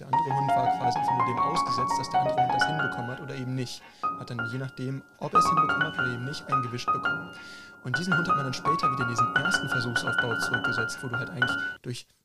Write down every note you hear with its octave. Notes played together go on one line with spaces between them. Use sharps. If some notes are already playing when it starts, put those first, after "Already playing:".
A#5
G#5
F5
F#5
F#5
G#5
A#5
C6
C#6
C#6
C#6
C#6
A#5
F#5
D#5
F#5
G#5
F#6
F6
D#6
F6
D#6
C#6
D#6
F6
F#6
F6
D#6
D#6
F6
F#6
F6
D#6
C#6
D#6
F6
D#6
F#6
F6
F#6
F6
F#6
F6
F#6
F6
F6
F#6
F6
F6
F6
F#6
F6